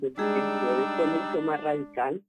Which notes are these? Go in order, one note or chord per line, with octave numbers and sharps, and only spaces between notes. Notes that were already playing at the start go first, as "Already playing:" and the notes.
G3 G#3 D4 D#4 G#4 E6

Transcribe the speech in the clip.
2019, fue mucho más radical.